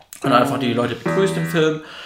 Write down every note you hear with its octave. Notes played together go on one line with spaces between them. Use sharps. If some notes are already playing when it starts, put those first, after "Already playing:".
C#3
E2